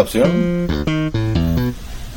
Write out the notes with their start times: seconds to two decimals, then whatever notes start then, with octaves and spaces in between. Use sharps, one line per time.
0.24 F3
0.69 D2
0.87 D#3
1.14 A2
1.35 E2
1.57 B2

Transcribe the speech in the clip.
opción.